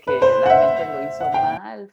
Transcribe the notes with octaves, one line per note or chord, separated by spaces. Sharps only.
B4
C5
F#5
E5
F#5
G5